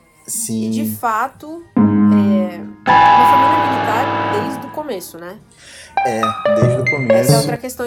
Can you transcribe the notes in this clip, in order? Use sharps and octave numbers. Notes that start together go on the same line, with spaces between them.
G#2
G#2 E3 G#5 A5 B5
G5
D#6
D5
B2
C7
C#5
D3